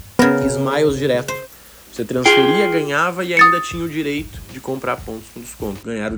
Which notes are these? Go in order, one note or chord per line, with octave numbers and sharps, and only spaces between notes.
C#3 B3 A#4
C5
F4 G#4 G5
D#6 A6 C#7